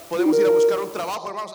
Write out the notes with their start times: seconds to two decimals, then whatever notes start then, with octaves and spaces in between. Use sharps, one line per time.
0.18 F4
0.25 D#4
0.33 A#4